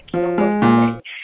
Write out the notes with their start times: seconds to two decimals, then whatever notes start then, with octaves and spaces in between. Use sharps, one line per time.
0.14 F3
0.38 G#3
0.62 A#2